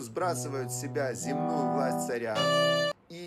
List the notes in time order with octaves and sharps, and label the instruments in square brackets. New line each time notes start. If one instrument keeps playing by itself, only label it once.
[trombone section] B2
E3 G3 B3
[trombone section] C3 E3 [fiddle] D5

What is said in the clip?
сбрасывают с себя земную власть царя и